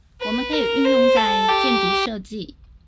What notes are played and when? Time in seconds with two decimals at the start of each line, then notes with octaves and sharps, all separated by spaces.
0.21 B4
0.53 A#4
0.85 C5
1.16 A4
1.48 G4